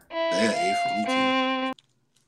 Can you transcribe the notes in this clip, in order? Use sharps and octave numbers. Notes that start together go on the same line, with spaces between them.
E4
F5
C4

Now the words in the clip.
they are A for me too.